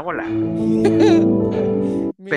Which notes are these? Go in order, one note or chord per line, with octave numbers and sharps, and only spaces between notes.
E4
A2
E3
A3
A2
A2
G3
B3
A4
G3
C#4
E4